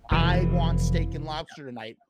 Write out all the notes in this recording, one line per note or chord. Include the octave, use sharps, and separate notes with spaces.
F1 E3